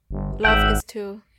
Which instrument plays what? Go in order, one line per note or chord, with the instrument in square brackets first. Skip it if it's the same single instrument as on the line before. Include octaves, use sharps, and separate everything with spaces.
[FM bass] G1
[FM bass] G#1 [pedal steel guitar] E5 F#5 G5